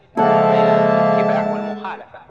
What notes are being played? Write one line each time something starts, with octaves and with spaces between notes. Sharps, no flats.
C#3 F3 G#3 A#3 A4 E5 F#5 A5